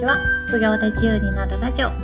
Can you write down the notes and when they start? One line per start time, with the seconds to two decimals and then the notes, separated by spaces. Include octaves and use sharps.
0.08 G6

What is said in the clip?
ちは。副業で自由になるラジオ。